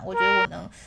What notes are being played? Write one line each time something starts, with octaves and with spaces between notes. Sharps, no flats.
A#4